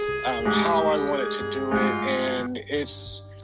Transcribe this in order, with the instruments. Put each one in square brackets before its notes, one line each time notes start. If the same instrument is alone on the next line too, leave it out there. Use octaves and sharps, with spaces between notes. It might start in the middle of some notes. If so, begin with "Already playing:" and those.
Already playing: [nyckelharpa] G#4
[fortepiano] G#2 [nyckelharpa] G4
[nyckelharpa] G#4
[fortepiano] G#2 [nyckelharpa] F4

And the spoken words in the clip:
um, how I wanted to do it, and it's